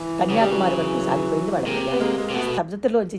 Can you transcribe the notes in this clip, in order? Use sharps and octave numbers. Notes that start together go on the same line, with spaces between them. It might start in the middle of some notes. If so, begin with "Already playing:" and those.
Already playing: E3
C#3 F#3
G3
E3 F#3
B3
C3 G#3 A#3
B3
G#3 A#3
G#3 A#3
C3
B2 A3 B3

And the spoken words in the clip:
కన్యాకుమారి వరకు సాగిపోయింది వాళ్ళ ప్రయాణం. స్తబ్దతలోంచి